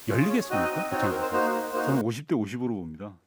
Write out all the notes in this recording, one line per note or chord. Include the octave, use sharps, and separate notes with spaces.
C#4 F4 G#4 C#5
C#5
C4 D#4 F#4 D#5
D#5
D#5
C4 D#4 F#4 C#5
C5
A#4
C5
A#3 D#4 F#4 C5
A#3 D#4 F#4 C5